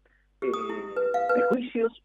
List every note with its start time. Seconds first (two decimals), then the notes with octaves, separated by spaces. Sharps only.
0.42 G4
0.54 D#6
0.69 E4
0.96 B4
1.14 F5
1.29 B4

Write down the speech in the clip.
eh, Prejuicios,